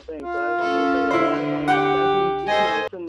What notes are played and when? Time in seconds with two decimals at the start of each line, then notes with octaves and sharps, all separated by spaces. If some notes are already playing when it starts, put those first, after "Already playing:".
0.23 F4
0.59 C#4 A4
1.11 D3 E4 C5
1.68 G4 F#5 G5
2.47 A4 C5 D#5 G#5